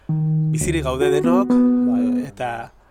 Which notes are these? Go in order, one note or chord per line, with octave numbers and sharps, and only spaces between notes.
D#3
D2
F#4
B3
B3